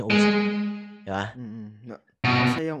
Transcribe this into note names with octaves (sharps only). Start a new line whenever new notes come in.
G#3
B2